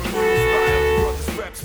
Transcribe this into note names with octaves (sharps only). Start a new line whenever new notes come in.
B3 C#4 F#4 A4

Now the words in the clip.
amused by other brothers' reps,